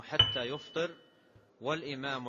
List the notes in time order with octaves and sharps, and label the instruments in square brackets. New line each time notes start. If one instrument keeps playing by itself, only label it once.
[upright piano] F#7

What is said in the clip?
حتى يفطر والإمام